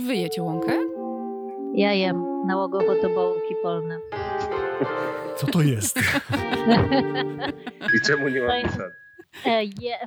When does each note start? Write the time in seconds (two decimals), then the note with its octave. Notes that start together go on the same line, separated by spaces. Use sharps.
0.14 A4 F#5
0.53 E4 C5
0.95 A#3 G4
1.57 C#4
2.02 C#4 F4
2.80 A4
4.12 G#3 G4
4.51 F3 A4 C5 F#5
4.84 D#3 A4 C5 D5
6.37 D3 F3 A#3 B3 G4 A#4
7.88 G#6